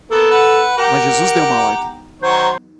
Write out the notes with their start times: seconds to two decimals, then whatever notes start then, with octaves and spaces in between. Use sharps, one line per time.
0.11 A#3 B3 A4
0.31 B4 F#5
0.78 G4 A#4 F#5 A#5
2.22 D#3 F#3 C5 C#5